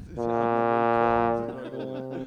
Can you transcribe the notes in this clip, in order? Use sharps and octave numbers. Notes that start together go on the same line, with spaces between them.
A#2
C3